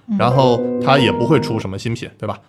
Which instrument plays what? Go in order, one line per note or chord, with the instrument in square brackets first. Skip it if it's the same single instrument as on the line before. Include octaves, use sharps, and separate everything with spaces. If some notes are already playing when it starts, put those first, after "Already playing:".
[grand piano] B2 B4
C5
B2 B4
B3
B2
D#3 A#4
G#3
D#3